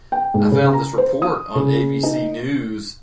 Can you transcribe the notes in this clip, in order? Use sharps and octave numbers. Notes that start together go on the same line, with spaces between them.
G5
G#2
C#3
A#5
C5
D#6
C#3
D#4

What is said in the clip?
I found this report on ABC News